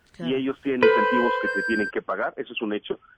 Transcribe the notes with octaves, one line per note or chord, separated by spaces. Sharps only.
A4 B4 C5 B5
G6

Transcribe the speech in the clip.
Claro. y ellos tienen incentivos que se tienen que pagar, eso es un hecho.